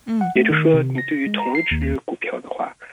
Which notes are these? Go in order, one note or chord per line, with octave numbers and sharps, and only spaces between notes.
F#5
A3
D#3
C3
A#6
G#3
A#5
C7
D#2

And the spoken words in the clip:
嗯，也就是说，你对于同一只股票的话，